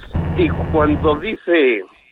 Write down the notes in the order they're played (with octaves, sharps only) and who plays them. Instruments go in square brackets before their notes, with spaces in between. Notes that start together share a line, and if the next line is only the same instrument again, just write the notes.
[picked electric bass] D#1 F2 D3 E3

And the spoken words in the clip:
y cuando dice